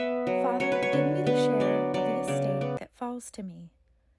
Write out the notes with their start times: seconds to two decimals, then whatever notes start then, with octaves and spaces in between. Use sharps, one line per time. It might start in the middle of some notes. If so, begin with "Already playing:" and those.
Already playing: B3 E5
0.27 F#3
0.60 F#3 C#5
0.72 B4
0.83 C#5
0.93 D3
1.27 B3 B4
1.60 F#3 D5
1.94 F#3 D5
2.28 C#3 D5
2.61 B3 D5